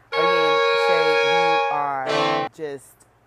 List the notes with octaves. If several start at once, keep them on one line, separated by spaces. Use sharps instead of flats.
A#4 C#5 G#5
D3 E3 A3 C4